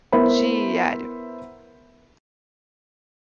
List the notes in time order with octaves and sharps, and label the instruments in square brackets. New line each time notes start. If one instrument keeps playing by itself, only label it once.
[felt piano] B3 E4 A#4 C5 E5 B5